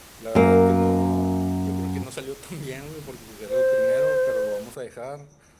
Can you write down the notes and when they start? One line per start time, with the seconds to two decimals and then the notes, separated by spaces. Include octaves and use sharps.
0.35 F#2 A#3
3.49 C5